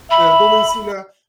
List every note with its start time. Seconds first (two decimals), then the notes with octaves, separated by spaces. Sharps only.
0.11 E5 B5